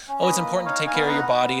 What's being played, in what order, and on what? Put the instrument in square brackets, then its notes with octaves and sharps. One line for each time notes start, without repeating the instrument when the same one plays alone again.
[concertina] C#4
B4 D#5
A#3
D#4 C#5 F5
F5 G#5
B3
B5
F#5 A#5
B3